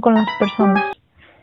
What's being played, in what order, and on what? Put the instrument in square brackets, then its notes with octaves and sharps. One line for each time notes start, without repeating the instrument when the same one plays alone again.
[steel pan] A#5
B5
D6
G4
G#5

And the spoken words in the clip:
con las personas.